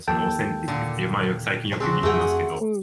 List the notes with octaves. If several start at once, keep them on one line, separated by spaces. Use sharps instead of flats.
D#2 A4 G5 A5
A#2 D3
C#3 C4 D4 F#4 G#4
F2 A3 F#4 G#4 F#5 G5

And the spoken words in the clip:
そのオセンティックっていう、まあよく最近よく言いますけど、うんうん。